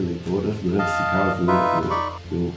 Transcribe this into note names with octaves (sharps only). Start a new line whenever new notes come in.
D#5 F5 A5
D#4 F4 B4 E5
D#4 D5 B5 C#6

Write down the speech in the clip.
leitoras. Durante esse caso eu, eu, eu